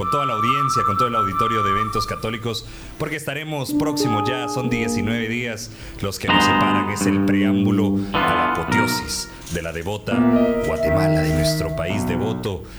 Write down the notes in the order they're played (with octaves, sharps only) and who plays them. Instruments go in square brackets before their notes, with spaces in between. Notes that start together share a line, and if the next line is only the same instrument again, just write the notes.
[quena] D6 [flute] E6
[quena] D6
[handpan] D4
G#4
A#3
[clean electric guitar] D2 G2 G#3 B3 C5 A#5
G2
D3 E3 B3 F4
B1 A#4
[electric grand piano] A#2 A#3 B3 [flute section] E5
[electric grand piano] A#4 D#5
D#3
B1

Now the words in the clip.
toda la audiencia, con todo el auditorio de eventos católicos, porque estaremos próximos ya, son 19 días los que nos separan, es el preámbulo a la apoteosis de la devota Guatemala, de nuestro país devoto,